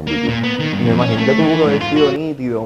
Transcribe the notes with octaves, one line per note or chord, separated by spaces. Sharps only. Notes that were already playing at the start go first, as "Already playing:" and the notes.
A#3
A#2
B3
D#3
G2
F2
C#4
A3
E3
G#2
F4
F#4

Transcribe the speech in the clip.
MVP. Y me imagino que tuvo que haber sido nítido,